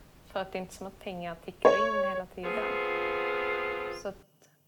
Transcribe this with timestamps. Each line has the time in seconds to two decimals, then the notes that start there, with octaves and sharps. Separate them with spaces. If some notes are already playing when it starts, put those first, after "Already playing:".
1.65 C#5
2.44 F3 B3 C4 F4 G#4